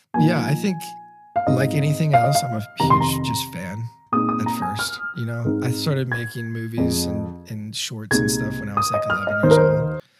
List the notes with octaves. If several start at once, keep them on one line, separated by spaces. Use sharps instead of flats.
A#2 F3 A#3 D#4 G#5
F5
G#2 G#3 C4 D#4 D#5
F5
D#5
F5
F2 C3 D#3 A#5
C6
A#5
A#2 G#3 C4 D#4 D#6
D#6
A#5
G#5
F6
G#2 G#3 C4 D#4
G#6
F2 F3 G#3 C4
C2 A#2 G#3 C4 D#4 G#6
D#6
D#5
F6
D#5
D#2 D#3 A#3 D#4 C5
A#4
C5